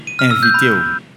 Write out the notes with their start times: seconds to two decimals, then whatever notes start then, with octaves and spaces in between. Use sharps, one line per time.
0.07 D#7
0.19 F6
0.31 E6
0.43 G6
0.54 B5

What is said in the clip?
inviter